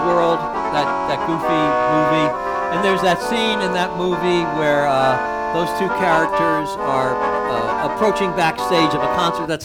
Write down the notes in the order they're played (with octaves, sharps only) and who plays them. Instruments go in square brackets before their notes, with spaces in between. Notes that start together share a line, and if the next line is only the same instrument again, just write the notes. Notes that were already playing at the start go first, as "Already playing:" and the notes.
Already playing: [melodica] A#3 D4 F#4
G4
G4
G4
F#4
F#3 A3 C#4 E4 G4
A3 A4
A3 A4
A#3 A#4
A3 A4
G#3 G#4
G#3 G#4
B3 D#4 F#4 G4
G3 C4 F4 F#4
G4
F#4
G4
G#3 G#4
F#4
G4
C4 C5
F#3 A3 B3 D4 B4
F#3 A#3 D4 F4
A3 B3 D4 F4 B4
G3 A#3 B3 D4 A#4
B3 B4
C4 C5
C#4 C#5
D4 D5
G#3 B3 D4
C#4 C#5
D4 D5
D#4 D#5
D#4 D#5
G3 A#3 D4 F#4 F#5
G4 G5
D#4 D#5
D4 D5
G3 B3 D4 F#4
C#5
D5
D#4 D#5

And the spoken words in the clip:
World? that, that goofy movie. And there's that scene in that movie where uh, those two characters are uh, approaching backstage of a concert that's